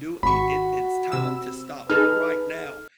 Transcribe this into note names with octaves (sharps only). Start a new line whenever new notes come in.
G#1 F#4 B5 C#6
C3 E6
D#4 G#4 A4 B4 F6